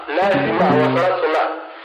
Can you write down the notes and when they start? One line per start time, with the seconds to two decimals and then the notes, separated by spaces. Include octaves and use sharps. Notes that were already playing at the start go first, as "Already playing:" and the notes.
0.22 G#3
0.34 C#3
0.46 A3
0.57 F#3
0.69 C3